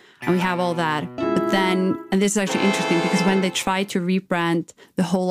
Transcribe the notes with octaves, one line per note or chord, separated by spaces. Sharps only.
B2 A6 B6 D7
G#3 C#4 E4 F4 E5
C#3 E3 A3 C4 F4 A4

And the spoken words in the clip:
and we have all that. But then, and this is actually interesting because when they tried to rebrand the whole